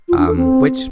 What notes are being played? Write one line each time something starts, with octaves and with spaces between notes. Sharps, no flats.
F4
D4
A4
C4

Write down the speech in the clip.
um, which